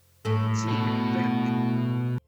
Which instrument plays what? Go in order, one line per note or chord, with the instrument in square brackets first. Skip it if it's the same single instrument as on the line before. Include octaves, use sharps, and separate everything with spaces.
[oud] A2 A4
[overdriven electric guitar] B2